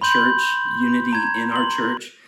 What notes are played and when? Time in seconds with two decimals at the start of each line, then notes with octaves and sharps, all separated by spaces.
0.01 B5 C6 G6 F#7
1.13 A#5 G#6
1.52 C6 F#7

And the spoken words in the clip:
church, unity in our church.